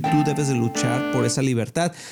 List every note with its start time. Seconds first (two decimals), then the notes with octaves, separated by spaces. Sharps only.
0.04 C#3 A3 C4 A4 G5
0.75 A3 B3 D4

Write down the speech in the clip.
tú debes de luchar por esa libertad,